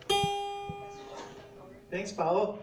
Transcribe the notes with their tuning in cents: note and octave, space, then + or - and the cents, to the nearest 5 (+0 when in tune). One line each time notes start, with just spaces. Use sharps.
G4 +45